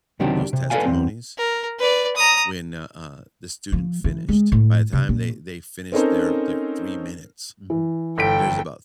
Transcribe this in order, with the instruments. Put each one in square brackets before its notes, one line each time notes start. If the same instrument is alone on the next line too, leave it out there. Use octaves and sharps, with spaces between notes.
[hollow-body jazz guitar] C#2 C3 D#3 F#3 D4 G4
C3
A4 B4 C#5 D5 F5 G#5
E2 C#3 C4
[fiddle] A#4
B4 D5
A#5 D#6
[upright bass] F3
E3
G#3
A2
C3
A#2
[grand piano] C4 C#4 D#4 A4 A#4 C5
[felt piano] E3
[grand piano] G1 B6 D7 [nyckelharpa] A4 G5